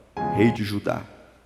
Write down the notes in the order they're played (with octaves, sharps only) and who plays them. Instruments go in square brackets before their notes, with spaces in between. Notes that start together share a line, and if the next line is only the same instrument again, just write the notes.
[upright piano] E2 C#3 F3 G#3 G#5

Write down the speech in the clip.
rei de Judá.